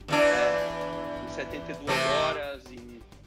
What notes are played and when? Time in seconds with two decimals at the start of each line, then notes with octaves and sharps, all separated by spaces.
0.08 E2 E3 D4
1.87 C3 E3 A3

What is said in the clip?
é, em 72 horas, em